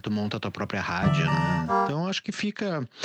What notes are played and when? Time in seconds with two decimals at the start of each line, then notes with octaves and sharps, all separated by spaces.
1.03 D3 E3 F#3 D5 E5
1.27 D5 A5 A#5
1.68 G3 A#3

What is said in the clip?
Tu monta a tua própria rádio, né? Então acho que fica,